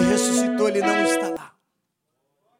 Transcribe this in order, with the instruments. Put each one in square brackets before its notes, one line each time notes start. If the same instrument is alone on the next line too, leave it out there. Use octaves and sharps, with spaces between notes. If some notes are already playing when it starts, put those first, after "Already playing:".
Already playing: [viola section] B3 [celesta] C#5
[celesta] A4
E5
C#5
[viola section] E4 [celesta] F#5
[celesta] B4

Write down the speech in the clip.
ressuscitou, ele não está lá.